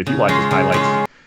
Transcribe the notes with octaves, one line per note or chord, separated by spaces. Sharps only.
C#3
G#3 C#4 F4
C#3
G#3 C#4 F4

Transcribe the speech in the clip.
If you watch his highlights,